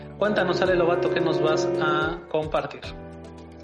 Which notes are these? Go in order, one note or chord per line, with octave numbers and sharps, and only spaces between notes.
C#3 F3 F#3 D#4 F4